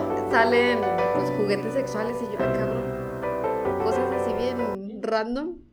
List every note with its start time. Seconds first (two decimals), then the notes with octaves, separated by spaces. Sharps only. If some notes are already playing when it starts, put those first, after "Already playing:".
Already playing: G2 F#3 B3 D4 E4 G4
0.10 F#4 A4
0.31 G4 B4
0.51 G4 B4
0.67 B4 D5
0.83 D5 F#5
0.98 B4 D5
1.14 C3 F#3 B3 D4
2.39 C2 B2 G3 C5 E5
3.23 B4 D5
3.44 A4 C5
3.65 F#2 F#3 B3 G4 B4
3.80 F#4 A4
3.92 C5
3.96 G4 B4
4.12 B4 D5
4.59 B4 D5